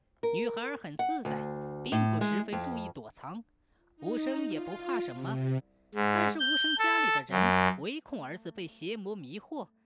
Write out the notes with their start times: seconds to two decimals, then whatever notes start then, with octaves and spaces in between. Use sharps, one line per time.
0.23 A#4
0.99 F#5
1.25 D2
1.92 A2
2.21 G#3
2.52 F2
3.97 D#4
4.47 F4
5.10 C3
5.95 G#2
6.39 G6
6.79 A4
7.31 F#2